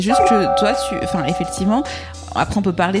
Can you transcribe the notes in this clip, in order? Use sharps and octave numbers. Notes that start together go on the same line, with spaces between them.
C#5 F#5 G5 D6 E6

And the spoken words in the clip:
juste que toi, tu, enfin effectivement, après on peut parler